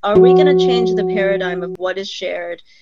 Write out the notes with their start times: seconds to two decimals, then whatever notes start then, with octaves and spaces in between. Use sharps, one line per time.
0.15 F3 F#4